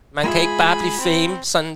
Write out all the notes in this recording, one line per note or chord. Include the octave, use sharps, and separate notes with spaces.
G#3 F4 G#4 E5 B5
C4